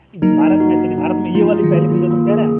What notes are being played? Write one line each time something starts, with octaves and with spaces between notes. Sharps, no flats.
F#3 A#3 D#4
D#4
F#4
F#4
D#4
D#4
F3 G#3 F4
G#4
D#3 F#3
A#3
D#3 F#3 F4
A#3
G#4